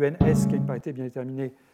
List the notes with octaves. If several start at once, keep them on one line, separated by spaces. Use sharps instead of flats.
C#3 G3 A3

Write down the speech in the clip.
NS qui a une parité bien déterminée,